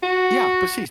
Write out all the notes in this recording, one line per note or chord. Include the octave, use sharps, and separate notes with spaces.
F#4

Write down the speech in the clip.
ja, precies.